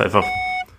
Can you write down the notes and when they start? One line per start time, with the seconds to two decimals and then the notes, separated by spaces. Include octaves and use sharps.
0.22 F#5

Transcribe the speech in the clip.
einfach